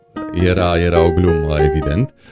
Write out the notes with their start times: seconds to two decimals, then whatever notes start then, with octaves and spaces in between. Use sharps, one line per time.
0.16 D#4
0.39 E4
0.59 E4
0.63 F4
0.95 G4
1.27 G#4
1.59 G4
1.82 D#4